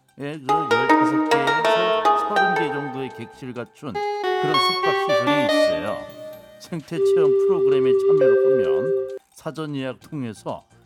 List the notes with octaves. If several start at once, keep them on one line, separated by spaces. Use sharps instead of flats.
G#4
A#4
D#4
A#3
A#4
A3
G#4
G5
A4
G#4
F#4
C#6
G4
D5
D4
D#5
G4
C5